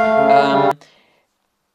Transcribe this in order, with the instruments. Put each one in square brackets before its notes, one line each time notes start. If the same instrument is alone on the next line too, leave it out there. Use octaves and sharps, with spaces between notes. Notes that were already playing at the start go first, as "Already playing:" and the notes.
Already playing: [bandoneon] A3 F5
C#3
G3